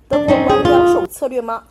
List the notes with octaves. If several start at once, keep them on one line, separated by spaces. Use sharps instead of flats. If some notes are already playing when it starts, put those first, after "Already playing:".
D4
C4 C#4 D#4
G#4
F4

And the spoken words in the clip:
德国玩两手策略吗？